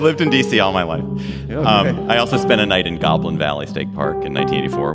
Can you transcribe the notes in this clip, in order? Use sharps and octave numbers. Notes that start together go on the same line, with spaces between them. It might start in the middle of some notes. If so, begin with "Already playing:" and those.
Already playing: G2 A#4
G3 G#4
C#2
C#3 G3
C#2
C#3 F3 G#3
C2 G4
C3 G3 G4
C#2
C3 E3 G3
G#2
G3
C2 G4
C3 G3 G4
F4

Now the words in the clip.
lived in D.C. all my life. Yeah, um. I also spent a night in Goblin Valley State Park in 1984,